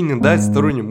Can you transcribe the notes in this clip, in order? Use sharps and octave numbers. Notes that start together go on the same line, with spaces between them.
G#2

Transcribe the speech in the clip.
не дать сторонним